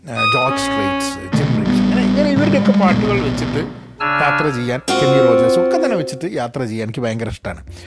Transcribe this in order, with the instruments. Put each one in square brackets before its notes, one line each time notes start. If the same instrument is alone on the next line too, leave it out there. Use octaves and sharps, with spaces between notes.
[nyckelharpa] D#6
C#4
[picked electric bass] B1 B2 D#3 A3
A#1 G3 B3
A1 A2 D3 G3
G3 G#3
D1 A#1 B2
[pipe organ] C#3 D4 G#5 E6 F6
[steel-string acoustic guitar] C4 F4 F#4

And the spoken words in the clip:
ജോർജ് സ്ട്രേറ്റ്സ് ജിം റീവ്സ് ഇങ്ങനെ ഇങ്ങനെ ഇവരുടെയൊക്കെ പാട്ടുകൾ വെച്ചിട്ട് യാത്ര ചെയ്യാൻ കെന്നി റോജേഴ്സ് ഒക്കെ തന്നെ വെച്ചിട്ട് യാത്ര ചെയ്യാൻ എനിക്ക് ഭയങ്കര ഇഷ്ടമാണ്